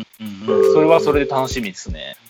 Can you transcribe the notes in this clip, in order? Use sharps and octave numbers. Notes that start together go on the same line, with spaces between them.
G4 A4 C5